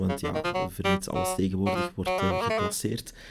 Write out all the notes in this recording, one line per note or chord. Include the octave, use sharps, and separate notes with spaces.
C#3
D3
D#3
F3
F#3
G3
F#3
F#3
F3
F#3
G3
F#3
A#3
A3
G#3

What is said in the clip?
want ja, vermits alles tegenwoordig wordt uh, geclasseerd